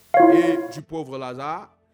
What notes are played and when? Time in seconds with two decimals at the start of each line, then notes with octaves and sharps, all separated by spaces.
0.14 F5
0.17 C#5
0.20 F4
0.22 E4